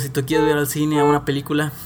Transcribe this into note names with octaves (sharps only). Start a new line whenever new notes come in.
A4
A4